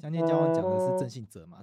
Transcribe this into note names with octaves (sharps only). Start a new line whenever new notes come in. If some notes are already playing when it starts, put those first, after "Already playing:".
E3
F#3